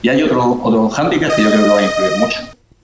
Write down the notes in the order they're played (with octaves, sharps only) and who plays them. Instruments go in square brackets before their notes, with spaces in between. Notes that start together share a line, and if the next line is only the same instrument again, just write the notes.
[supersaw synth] D#5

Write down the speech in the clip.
y hay otro otro hándicap que yo creo que va a influir mucho